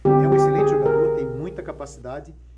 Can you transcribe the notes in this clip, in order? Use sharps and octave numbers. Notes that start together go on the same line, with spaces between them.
D3 G3 C4 G4
G4
G#4
A#4